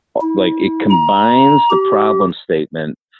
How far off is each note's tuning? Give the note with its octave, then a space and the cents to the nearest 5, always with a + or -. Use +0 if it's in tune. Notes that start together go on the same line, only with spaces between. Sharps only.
E4 -35
A#5 +25
G4 -30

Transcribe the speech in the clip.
like it combines the problem statement